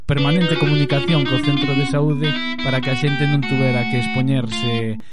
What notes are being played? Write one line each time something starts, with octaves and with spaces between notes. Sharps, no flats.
D4 B4
D#4
F4
C#4 F#4
D4
C#4 F4
D4
D4 D#4
F4
C4 F4
C#4 F#4
C4
B3
D#4
E4
E4
F#4
A#3 G4
A3 F#4
F4